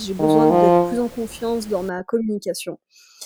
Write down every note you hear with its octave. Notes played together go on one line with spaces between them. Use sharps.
D#3
F3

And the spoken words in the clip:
J'ai besoin d'être plus en confiance dans ma communication.